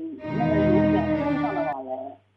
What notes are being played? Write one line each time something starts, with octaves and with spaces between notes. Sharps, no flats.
E2 B2 D#3 G#3 D#4
D4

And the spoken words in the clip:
那个有一点生意上的往来。